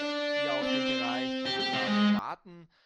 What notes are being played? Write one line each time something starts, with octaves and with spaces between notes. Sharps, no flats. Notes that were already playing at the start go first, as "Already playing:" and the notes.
Already playing: D4
C4
G4
G4
C4
G#3